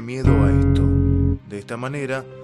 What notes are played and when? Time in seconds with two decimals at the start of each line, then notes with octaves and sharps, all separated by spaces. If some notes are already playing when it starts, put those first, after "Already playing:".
0.25 F1 C#3